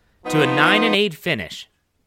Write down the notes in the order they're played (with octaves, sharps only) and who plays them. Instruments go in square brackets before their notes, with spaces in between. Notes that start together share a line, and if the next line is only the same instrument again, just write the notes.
[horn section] F3 B3 D#4